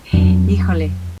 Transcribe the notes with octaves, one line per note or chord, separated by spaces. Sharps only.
F2 F#3 D4